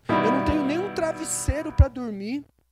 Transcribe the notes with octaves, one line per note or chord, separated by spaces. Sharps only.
G2 B2 D#3 G3 E4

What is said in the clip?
eu não tenho nenhum travesseiro para dormir.